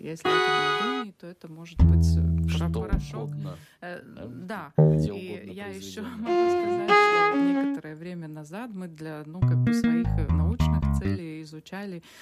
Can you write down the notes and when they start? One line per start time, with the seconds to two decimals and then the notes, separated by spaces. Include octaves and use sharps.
0.25 F#4 G#4 F#5 B5 D#6
1.79 E2 E3
2.93 D3
4.78 D#2
6.27 F4
6.88 G#4
7.31 C#4
9.42 B2
9.67 A#3
9.84 A#3
10.05 G#1
10.29 E2
10.60 D#2
10.82 C#2
11.05 G2